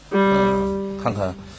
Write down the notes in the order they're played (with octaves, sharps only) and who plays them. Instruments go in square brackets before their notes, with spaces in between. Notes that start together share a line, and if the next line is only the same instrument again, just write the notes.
[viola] G3